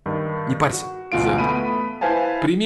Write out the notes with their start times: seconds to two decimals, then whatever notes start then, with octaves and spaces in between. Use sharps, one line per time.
0.06 G2 D#3
0.73 F#4
1.12 A1 D2 B2 F4 F5 D7
1.38 A3 B3 B5 D#7
2.01 E4 B4 C5 F5 G#5 A5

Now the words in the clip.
не парься из-за этого. Прими